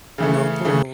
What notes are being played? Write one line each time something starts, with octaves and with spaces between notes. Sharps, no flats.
C#3 E3 A3
C#3 E3 A3